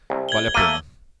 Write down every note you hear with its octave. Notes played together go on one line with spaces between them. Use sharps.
C2
G#6 F#7 G7
A3 A#3 E6 D#7